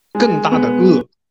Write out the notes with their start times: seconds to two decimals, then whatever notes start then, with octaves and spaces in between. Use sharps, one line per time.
0.15 G#3
0.52 B3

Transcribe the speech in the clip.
更大的恶，